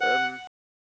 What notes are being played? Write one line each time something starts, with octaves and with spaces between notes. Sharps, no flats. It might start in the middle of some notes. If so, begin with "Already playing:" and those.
Already playing: F#5